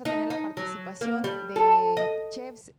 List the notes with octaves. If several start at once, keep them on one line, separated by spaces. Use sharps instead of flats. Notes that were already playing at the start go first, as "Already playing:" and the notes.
D#4
D#4
F#3
A#3
G3
A4
D#5